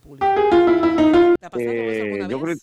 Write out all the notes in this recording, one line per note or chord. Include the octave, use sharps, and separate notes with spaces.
G4
G#4
F4
E4
E4
D#4
F4